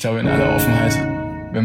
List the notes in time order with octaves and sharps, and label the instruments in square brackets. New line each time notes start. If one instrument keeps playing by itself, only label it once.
[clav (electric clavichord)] G#1 E2 A2 [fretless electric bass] C#3 [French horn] D#4 [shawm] F#4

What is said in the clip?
glaube in aller Offenheit, wenn